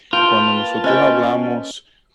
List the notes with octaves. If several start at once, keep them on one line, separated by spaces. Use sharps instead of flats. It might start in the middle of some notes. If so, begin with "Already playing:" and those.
A#3 F4 B4 G5 A5
C#4 C5 D#5 G5